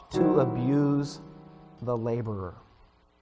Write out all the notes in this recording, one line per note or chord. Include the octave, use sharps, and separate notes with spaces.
D#3 F#3 G3 E4 F#4 C5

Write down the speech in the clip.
to abuse the laborer.